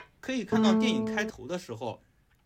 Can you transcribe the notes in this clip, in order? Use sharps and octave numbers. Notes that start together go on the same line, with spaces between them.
A3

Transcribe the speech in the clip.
可以看到电影开头的时候，